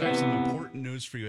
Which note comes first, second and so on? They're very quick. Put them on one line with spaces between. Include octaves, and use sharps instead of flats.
E3 B3 C3